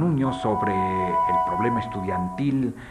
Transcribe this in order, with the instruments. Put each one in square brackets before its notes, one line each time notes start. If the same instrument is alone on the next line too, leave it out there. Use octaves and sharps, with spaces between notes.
[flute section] E5 F#5 B5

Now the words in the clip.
Nuño sobre el problema estudiantil